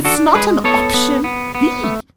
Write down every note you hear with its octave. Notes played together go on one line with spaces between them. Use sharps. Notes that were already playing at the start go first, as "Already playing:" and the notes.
D4 F#4 A4
G#3 G#4 B4
B3 A4 C#5
B3
B3
B3
A3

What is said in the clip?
It's not an option B.